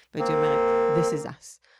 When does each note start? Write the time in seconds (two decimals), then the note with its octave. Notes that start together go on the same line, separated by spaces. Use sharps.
0.19 A#3 C4